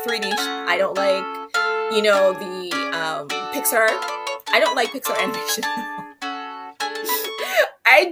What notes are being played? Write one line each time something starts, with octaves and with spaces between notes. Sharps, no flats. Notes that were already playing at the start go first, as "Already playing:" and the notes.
Already playing: A3 F#4
G#5
A5
G#5
A3 C#4 F4 F#5
C#4 F4 A4
A3 F4 A4 F5
D4 F4 G#4
C#4 G#4 D5
D4 F#4 A4 D5
B3 F4 A4 C#5
F5
D5
C#5
D4 G#4 A5
B5
C#6
D4 F4 A4 D6
D6
C#6
A5
G#5
D4 G#4 A5
C#4 F#4 A4
A3 D4 G#4 G#5
A5
B5
C#6
B3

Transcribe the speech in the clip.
3d i don't like you know the um pixar i don't like pixar animation at all I